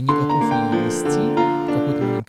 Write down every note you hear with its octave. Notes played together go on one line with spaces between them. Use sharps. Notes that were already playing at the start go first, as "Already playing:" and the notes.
D3 C6
A#5
A#3
G5
F3
D3
F4 A#5
D4
G3